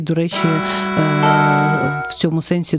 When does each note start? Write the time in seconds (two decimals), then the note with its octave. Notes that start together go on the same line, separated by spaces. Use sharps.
0.33 G3 A3 E4 F#4 D5
1.23 A4 A#4 D#5 F#5 F6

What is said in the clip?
до речі, е, в цьому сенсі